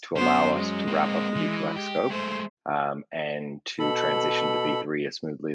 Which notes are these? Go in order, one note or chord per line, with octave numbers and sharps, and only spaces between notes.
F#3 B3 C#4 C5
G#3
A#3 C4
E3
G4
G#3 A3 C5
B2 A4 B5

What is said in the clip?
to allow us to wrap up the V2X scope um, and to transition to V3 as smoothly